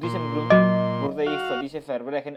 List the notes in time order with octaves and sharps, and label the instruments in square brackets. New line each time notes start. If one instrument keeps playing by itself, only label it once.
[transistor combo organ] A#2 C6
[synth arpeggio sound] F#3 D6 [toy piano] D#5
[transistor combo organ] F#4 F5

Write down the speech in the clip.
diesem Grund wurde ich für diese Verbrechen